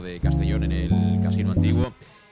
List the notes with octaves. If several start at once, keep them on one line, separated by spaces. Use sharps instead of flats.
C#2 C#3 E3
G2 F#3 A3
F#2 E3 B3 D4